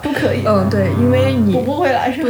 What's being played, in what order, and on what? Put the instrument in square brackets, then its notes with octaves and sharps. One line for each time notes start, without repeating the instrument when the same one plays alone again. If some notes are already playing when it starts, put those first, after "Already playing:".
[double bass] G2 C3